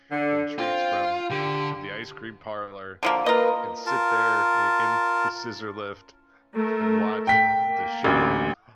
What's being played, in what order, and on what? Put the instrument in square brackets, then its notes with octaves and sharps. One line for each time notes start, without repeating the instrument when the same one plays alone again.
[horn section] D3
[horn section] C4 G5 [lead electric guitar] F4
[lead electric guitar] D3 [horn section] G4
[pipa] D3 F3 A#3
[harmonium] A#3 A#4 B4 [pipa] F4 D#5
[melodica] F4 A#4 A5
[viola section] A3 A#4
[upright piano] G5 B6
[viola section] A#3
[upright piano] A1 D2